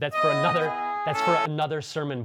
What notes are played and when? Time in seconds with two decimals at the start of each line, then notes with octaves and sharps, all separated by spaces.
0.13 B3 E4 D#5
0.63 G#4
1.13 A3 C#4 E4 A4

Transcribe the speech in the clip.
That's for another. That's for another sermon.